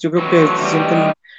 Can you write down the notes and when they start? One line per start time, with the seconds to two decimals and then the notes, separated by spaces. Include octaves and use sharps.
0.19 E3 F#3 F#4
0.41 A3
0.61 E3 G3 G4
0.83 D#4